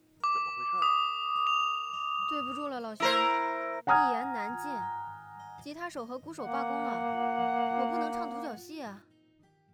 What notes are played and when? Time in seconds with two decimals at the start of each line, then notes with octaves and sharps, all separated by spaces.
0.24 D6
0.82 D#6
1.47 F7
3.00 E4 A#4 C5
3.87 F#5 G#5 A#5 D#6 F6 G#6
6.42 A#3 F#5